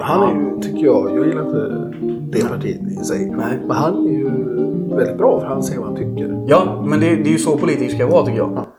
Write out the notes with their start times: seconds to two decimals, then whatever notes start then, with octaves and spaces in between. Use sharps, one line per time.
0.10 G3 D4 G#4 D5
0.26 G#3
0.42 D#4 G4
0.58 G#3
0.74 D#4 G4
0.90 C4
1.06 D#4 G4 D5
1.22 C4
1.38 D#4 G4 D5
1.54 D#3
1.70 A#3 F4
1.86 D#3
2.01 A#3 F4
2.17 D3
2.33 G3 A#3
2.50 D3
2.65 G3 A#3
2.81 G3
2.97 A#3 D#4 G4
3.14 G3
3.29 A#3 D#4 G4
3.45 A#3
3.61 D#4 G#4
3.78 A#3
3.94 D#4 G#4
4.09 D#3
4.25 A#3 D4 G4
4.41 D#3
4.57 A#3 D4 G4
4.74 F3
4.89 C4 F4 C5 D#5
5.05 F3
5.21 C4 F4 C5 D#5
5.37 D#3
5.53 G3 C4 G4
5.69 D#3
5.85 G3 C4 G4
6.02 A#2
6.17 G#3 D4 G#4
6.33 A#2
6.49 G#3 D4 G#4
6.65 A#2
6.81 G#3 D4
6.96 A#2
7.13 G#3 D4
7.28 A#3
7.44 D4 G#4
7.61 A#3
7.76 D4 G#4
7.92 A#2
8.08 G3 D4 G#4
8.24 A#2
8.41 G3 D4 G#4